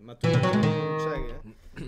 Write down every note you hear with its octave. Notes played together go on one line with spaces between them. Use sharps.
E3
C3
F#3
G#3
D#3